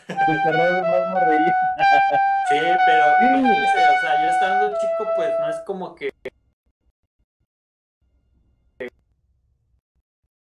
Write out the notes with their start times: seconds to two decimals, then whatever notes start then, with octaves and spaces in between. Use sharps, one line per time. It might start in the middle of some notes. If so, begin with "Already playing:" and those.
0.16 G5
0.49 F#5
0.82 E5
1.15 F#5
1.79 G5
2.12 G5
2.45 F#5
2.78 F#5
3.43 G5
3.75 F#5
4.08 F#5
4.73 E5